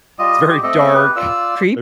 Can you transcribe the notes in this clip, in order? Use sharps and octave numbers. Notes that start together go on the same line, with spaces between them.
G3 F4 D#5 D#6
G4
A3 C4 A4 D#5
G4 B4
F4 D5 E6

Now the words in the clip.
It's very dark. Creepy.